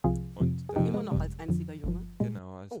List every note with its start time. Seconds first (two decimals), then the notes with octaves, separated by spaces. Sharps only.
0.04 C2 C3 F3 F4 G#4
0.40 F2 C3 F3
0.69 G#4
0.76 F2 C3 F3 D#4 G4
0.94 G#3
1.12 G1 F2 C3 G3
1.48 F2 D3 F3
1.84 G1 G2 F3
2.20 A#2 G3 G#3